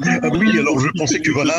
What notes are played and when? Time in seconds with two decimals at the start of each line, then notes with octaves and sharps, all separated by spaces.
0.06 B3
0.22 B3
0.38 A3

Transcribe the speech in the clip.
Ah oui, alors je pensais que voilà.